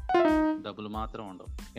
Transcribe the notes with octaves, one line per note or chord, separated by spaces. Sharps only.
F#5
F4
E5
D#4